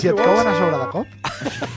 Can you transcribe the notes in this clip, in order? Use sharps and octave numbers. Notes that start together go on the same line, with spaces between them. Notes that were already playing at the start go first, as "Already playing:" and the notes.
D4 B4
D4
C#4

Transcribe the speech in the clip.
Si et vols. cauen a sobre de cop,